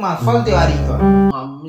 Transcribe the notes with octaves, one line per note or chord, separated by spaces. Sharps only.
A#2
C#2
G3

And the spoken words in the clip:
mafal tiap hari tuh. Mamu